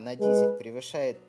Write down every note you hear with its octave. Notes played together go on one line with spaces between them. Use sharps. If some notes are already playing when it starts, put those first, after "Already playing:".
G#3 B4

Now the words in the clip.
на дизель превышает